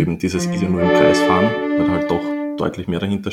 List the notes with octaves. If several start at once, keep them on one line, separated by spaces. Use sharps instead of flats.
F3
D4 F#4 A4 D5
D4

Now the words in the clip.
eben dieses ist ja nur im Kreis fahren, weil da halt doch deutlich mehr dahinter